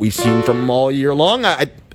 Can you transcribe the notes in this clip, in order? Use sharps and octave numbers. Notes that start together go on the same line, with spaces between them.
F4 F#4 A4 D5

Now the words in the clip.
we've seen from all year long, I,